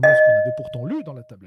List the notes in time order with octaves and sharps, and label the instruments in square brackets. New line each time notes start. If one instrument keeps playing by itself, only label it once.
[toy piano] D#5